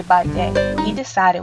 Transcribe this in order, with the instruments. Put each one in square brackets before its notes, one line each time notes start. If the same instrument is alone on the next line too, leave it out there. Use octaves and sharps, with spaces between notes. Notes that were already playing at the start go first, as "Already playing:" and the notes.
[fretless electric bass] F#1 C2 D3
[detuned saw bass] G1 [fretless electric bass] G3
[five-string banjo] C5 D5
D#4